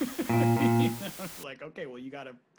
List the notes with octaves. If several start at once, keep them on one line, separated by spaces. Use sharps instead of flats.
A#2
A#2